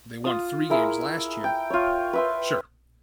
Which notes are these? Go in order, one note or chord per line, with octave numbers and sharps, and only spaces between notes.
F4 D#6
E4 G#4 A#4
G5
F4 C#5
B4 E5 C6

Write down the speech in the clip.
They won three games last year. Sure,